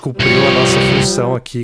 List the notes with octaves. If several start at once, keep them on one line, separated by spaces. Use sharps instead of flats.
C2 F3 G3 C#5